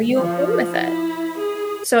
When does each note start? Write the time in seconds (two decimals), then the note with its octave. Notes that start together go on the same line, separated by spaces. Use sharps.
0.17 F3
0.70 E4
1.38 G#4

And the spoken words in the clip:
you mm-hmm. okay with it? So